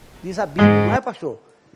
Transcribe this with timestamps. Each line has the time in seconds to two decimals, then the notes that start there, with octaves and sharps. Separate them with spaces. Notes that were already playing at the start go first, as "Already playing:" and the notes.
0.59 G#2 G#3